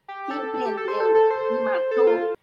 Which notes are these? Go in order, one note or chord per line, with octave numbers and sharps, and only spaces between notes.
G4
A4
A4
G4
A4
C5
A4
A4
C5
A4
F4